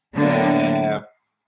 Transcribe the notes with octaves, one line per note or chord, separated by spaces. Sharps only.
D3 F#3 A#3 B3 D4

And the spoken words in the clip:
é,